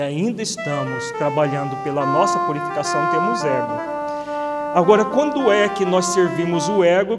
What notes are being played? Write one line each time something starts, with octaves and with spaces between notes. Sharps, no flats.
E5
D5
A#4
A4
G4
F4
F4
G4
F4
D4
D4
E4
D4
D4
C4
D4
F4
G4
E4
F4
E4
D4